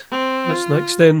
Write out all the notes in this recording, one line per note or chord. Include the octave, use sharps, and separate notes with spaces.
C4
F4